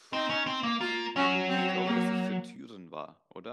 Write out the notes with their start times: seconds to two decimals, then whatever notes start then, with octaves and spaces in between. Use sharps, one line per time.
0.12 C4 D#4
0.30 C#4
0.46 C4
0.63 A#3
0.81 A#3 F4
1.16 F#3 C#4
1.49 C4
1.84 A#3